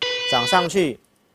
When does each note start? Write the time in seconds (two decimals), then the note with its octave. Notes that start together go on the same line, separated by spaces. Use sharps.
0.03 B4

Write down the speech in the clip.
涨上去，